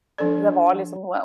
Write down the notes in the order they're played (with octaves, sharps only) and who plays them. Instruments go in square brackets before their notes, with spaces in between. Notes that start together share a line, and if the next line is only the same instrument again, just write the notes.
[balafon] F3 D4 A4 D5